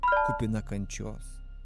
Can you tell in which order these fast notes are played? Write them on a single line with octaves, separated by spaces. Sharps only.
B5 F6 D5 A5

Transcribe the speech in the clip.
kupina kančios,